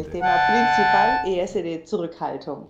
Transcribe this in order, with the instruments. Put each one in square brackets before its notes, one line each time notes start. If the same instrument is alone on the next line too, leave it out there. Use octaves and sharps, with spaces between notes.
[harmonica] F#5 A5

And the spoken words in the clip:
el tema principal y ese de Zurückhaltung.